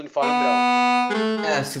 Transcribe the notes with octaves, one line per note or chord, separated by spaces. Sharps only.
B3
G#3
A3
G#3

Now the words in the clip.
uniforme branco. É, se